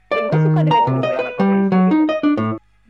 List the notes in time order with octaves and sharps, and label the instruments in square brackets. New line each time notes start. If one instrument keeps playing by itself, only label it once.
[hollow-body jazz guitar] D5
D#3
A#5
C3
D#5
B4
G3
F#3
D#4
D#5
D4
A2